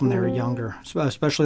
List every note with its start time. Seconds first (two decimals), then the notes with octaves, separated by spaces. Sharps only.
0.05 G3
0.14 F#3
0.23 C4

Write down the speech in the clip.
when they were younger, especially